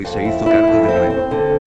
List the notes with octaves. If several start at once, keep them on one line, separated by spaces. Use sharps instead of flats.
F2
E4
E4
F2
C4
C4
D3